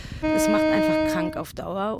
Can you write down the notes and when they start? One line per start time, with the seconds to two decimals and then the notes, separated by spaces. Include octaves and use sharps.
0.23 D#4